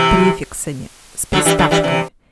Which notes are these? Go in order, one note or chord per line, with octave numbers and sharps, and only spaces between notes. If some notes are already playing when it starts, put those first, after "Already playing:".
Already playing: C3 E3
D3 F#3
E3 G3
D3 F#3
E3 G3
C3 E3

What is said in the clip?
префиксами, с приставками.